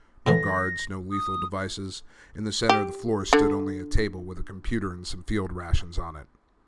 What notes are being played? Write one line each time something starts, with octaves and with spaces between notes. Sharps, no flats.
A2 D3 E3 A#6
D#6
G4
D3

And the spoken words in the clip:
No guards, no lethal devices. In the center of the floor stood only a table with a computer and some field rations on it.